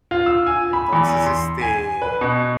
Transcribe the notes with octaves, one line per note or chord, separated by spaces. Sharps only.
F4
E6
G#5
B5
E2
C6
G#5
B4
B2